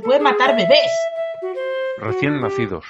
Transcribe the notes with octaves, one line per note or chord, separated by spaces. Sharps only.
A4
G#4
E5
E5
F#4
C5
F#4
D4
G4